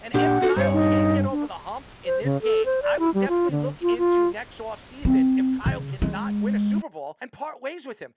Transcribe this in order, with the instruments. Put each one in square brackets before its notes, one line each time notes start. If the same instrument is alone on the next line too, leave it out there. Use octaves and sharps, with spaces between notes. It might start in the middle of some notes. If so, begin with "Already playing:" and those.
[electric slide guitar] A#2 D4 G4 [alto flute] F#5
[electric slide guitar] F4 F#4 A4
[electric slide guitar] G2 C#5 [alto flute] C5
[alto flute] D#4
D4
[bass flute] C5
C#3
A4
C5
D5
E4
G3
F4
D3
F4
F4
[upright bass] C4
C#3
G#3